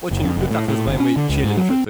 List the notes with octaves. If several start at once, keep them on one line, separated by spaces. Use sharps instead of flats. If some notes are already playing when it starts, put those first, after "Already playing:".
F#1
F2
F1
A2
A2
G1
C#4
D3
C#2
G#2
F#3
C4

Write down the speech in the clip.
очень люблю так называемые челленджи, то